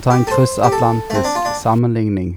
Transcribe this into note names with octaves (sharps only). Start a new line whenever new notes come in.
G4
A4
C5
G4
A4
A3
C4
D4
F4
D4